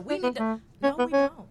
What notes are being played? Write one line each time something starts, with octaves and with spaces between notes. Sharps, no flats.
D4
B3
A3
C#4
B3
C#4